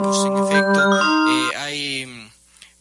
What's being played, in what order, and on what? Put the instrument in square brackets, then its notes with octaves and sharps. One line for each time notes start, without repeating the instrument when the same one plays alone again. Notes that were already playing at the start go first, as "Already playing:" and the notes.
Already playing: [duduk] G3 [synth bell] C6
[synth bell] G6
F6
D#6
[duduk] D#4 [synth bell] C6